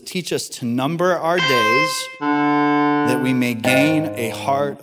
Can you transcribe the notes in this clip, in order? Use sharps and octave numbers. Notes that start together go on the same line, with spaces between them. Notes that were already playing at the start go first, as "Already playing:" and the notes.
C5
D3
G#2 C5 D#5 G5